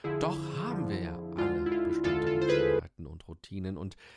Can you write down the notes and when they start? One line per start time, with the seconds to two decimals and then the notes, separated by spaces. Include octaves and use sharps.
0.04 F2 D3 F3 E4 G#4
0.71 F2 D3 F3
1.38 D2 D3 G#3 F4
1.66 E4
1.72 F4
2.04 D2 D3 G#3 F4 A4
2.27 F4 A4
2.41 C5
2.49 G#4 B4